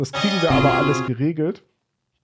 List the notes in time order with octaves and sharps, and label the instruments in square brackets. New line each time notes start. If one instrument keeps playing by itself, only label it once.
[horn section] G3 C#4 D#5
[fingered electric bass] C3 [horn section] F#3 F4 G#4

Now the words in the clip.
Das kriegen wir aber alles geregelt.